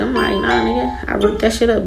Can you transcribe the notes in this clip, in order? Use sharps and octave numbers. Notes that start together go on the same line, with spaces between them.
F#4 C6 G7
F#5 G#5 A5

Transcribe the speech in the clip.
I'm like, nah, nigga. I ripped that shit up.